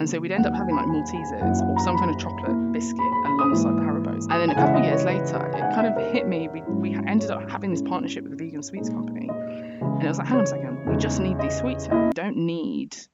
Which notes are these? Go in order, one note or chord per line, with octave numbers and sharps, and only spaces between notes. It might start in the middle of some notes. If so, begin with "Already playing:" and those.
Already playing: C#3 F#3 A#3
E2 D#3 F#3 A#3 F#5
G#5
B5
G#5
G#5
F#2 D#3 F#3 A#3 E4 F#5
F#5
A#5
B5
B2 A#3 E4
B5
B5
B5
D#6
G#2 E3 A#3
D#6
G#5
C#3 E3 G#3 C#4 F#5
E5
D#5
C#5
B4
B4
G#5
B2 G#3 D#4 F#5
E5
A#4
C#5
G#2 F#3 C#4 E4
C#5
B2 G#3 C#4 E4
A#2 G#3 D#4
D#5
C#3 E3 G#3 B3 E4
C#5
E2 C#3 G#3 D#4
D#5
B2 A#3 E4 D#5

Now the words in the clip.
And so we'd end up having like Maltesers or some kind of chocolate biscuit alongside the Haribos. And then a couple of years later, it kind of hit me. We, we ended up having this partnership with a vegan sweets company. And it was like, hang on a second, we just need these sweets now. We don't need